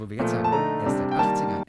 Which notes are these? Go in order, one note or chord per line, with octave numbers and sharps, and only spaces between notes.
A#2 F3 A3
A5
D3 A3 D#4 A#5
C3 G3 D4
G5
D#3 G3 A#3 A5